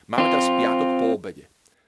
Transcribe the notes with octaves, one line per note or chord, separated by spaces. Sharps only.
C4 F4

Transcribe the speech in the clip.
Máme teraz piatok po obede.